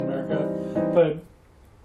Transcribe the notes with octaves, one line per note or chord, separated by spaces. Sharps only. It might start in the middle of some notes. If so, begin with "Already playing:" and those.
Already playing: E3 G3 C4 D#4
E3 G3 C4 D#4
E3 G3 C4 D#4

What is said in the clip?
America, but